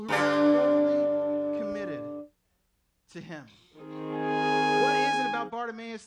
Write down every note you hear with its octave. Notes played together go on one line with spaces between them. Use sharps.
G2 D3 D4
D#3 C4 G#4
G#5